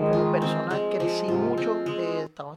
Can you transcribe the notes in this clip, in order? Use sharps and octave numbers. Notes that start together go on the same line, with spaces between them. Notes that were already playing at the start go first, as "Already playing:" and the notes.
Already playing: D#3 F3 G#3
F4
C4
G#3
F3
G#2 C3 F4
C4
G#3